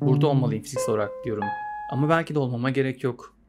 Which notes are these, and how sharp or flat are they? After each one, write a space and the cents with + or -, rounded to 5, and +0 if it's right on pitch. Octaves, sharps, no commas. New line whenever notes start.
D3 -25
C5 -20
G#5 +20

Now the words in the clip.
Burada olmalıyım fiziksel olarak diyorum. Ama belki de olmama gerek yok.